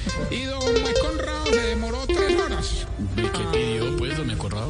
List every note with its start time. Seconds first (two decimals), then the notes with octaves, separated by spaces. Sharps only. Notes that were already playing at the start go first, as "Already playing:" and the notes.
0.09 C5
0.61 C5
0.67 A#4
0.76 A4
0.85 A#4
0.96 C5
1.46 A4
1.53 A#4
2.09 F4
2.19 G4
2.29 F4
2.38 G4
3.18 F4
3.24 G4
3.53 A4
3.82 F4
4.10 D#4